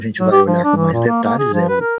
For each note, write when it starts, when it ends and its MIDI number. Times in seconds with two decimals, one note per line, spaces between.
0.20 0.31 54
0.32 0.41 67
0.47 0.60 53
0.64 0.73 62
0.76 0.91 52
0.93 1.04 46
1.07 1.20 58
1.24 1.38 58
1.39 1.48 68
1.53 1.68 53
1.69 1.79 71
1.81 1.96 70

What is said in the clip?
gente vai olhar com mais detalhes, é o